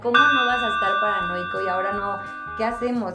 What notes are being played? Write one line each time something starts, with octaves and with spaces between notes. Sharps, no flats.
D6 F#6 G6